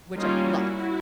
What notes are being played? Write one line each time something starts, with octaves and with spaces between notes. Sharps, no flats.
G3 A#3 C#4 D#4 F4
E4 F#4